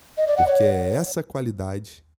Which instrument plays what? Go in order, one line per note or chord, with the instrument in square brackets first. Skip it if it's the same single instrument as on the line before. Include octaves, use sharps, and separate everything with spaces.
[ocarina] D#5
D5
F#5
C#5